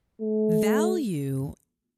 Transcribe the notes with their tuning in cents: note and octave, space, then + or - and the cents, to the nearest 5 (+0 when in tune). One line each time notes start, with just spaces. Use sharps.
A3 -35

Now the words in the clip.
Value